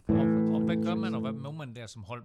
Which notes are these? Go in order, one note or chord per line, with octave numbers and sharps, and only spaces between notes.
A2 E3